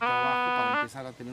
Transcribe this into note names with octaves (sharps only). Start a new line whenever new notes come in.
A#3
B3
D4